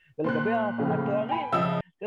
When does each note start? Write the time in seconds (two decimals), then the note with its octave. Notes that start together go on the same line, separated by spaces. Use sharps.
0.24 A#2 C5 C6 F#6
0.78 A2 C#3 F3
1.29 G5 G#5 B5
1.52 C#3 F3 D#5 E5 D#6 E6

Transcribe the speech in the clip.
ולגבי הת- התוארים, אתה